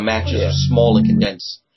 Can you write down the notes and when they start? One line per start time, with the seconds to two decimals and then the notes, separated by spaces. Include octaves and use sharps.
0.08 F2
0.24 C#3
0.40 C#3
0.55 F#3
0.71 C#3
0.87 A3
1.03 F#3